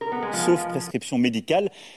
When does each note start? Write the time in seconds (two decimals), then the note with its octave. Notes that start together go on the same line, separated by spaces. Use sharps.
0.01 A#4
0.12 B3
0.23 G#3
0.33 F3